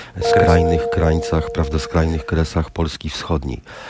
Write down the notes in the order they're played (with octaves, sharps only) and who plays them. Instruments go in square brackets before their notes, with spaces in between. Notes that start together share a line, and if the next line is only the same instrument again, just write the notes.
[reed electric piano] A#4 F5